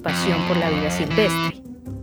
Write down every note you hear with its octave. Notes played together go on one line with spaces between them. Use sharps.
F2
E3